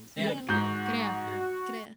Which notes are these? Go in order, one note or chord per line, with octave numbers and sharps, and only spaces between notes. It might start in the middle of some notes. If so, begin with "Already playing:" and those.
G#2 F#4 G6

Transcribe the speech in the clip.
Crea. Crea. Crea. Crea. Crea.